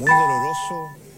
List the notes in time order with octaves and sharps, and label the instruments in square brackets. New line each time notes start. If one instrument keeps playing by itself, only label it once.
[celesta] G5 B5 A6